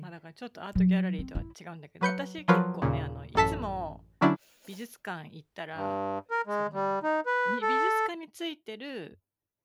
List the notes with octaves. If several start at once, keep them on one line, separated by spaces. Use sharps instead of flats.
F#3
C4
E4
F#3 B4 G6 C#7
F3 F#3 F4 A#4 B4
D#2 A#2 C#3
A1 F#2 A4 A5 B6
D3 F#3 C#4 D4 E4
G2
A#4
G#3
G3
D#4
B4
A4